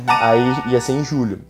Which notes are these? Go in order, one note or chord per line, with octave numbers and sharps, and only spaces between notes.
F#5 A5 A#5 D6 D#7